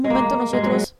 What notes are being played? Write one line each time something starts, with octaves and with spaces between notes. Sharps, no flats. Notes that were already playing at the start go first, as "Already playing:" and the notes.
G#3
A#3
G#3
F#3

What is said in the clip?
momento nosotros